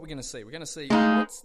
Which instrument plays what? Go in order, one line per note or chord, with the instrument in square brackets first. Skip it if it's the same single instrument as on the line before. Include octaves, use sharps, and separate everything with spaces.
[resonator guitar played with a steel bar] G#3 D#4 [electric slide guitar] A3 F5